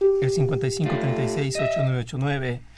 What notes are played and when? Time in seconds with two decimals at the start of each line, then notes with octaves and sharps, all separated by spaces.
0.01 G4
0.85 A3 F4
1.55 D#5 E5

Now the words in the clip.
el 5536-8989